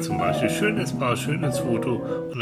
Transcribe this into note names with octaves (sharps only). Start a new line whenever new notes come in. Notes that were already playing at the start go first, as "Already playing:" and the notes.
Already playing: E3
D2 F#5
F5
D2 D#5
D5
E3 D#5
E3
C2
C2
C2
C2
E2 D5
C#5
E3
C5
E2 A#4
C#3
C5
E3 B4